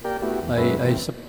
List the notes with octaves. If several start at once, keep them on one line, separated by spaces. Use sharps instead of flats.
A#3 G4 A#4 D5 G5
A3 B3 E4 F#4 G4
E2
F#2 G#3 B3 C#4 B4 E5
C3 E3 A#3 C4